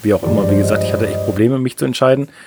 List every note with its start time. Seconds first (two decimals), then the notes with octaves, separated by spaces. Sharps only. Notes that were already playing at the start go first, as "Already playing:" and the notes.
0.23 G2 F3 G#3 D5
0.35 D5
0.48 C5
0.61 D#5
0.74 D#5
0.86 D5
0.99 D5
1.12 D#5